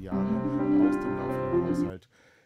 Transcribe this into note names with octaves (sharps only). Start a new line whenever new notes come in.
C3 G3
A3
C4
D4
G3 D4
F4
C3
C4
F3 F4
D4